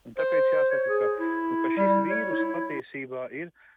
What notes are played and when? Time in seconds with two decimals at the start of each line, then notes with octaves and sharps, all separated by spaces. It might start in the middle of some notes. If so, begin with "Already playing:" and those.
0.18 C5
0.71 C#5
0.87 G#4
1.19 E4
1.77 G3
2.10 C#5
2.32 E4